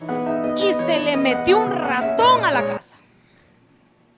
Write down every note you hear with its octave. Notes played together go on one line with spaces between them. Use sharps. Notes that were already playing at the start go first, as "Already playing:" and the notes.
Already playing: E3 D#4 C#5
B3 F#5
D#4 E5
B3 D#5
B3 D#5
E3 C#5
E3
B3 D#5
B3 F#5
B3 F#5
C#3
A#3 F#5
C#4 E5
A#2 D#5
A#2
G#3 C#5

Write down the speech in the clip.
y se le metió un ratón a la casa.